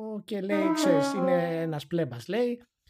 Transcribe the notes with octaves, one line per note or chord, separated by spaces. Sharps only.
D#4
E4
D#4
C#4
C4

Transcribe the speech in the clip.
και λέει, ξέρεις, είναι ένας πλέμπας, λέει.